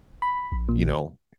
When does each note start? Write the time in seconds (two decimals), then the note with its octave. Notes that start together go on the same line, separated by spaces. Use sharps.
0.22 B5
0.52 A#1
0.69 A#2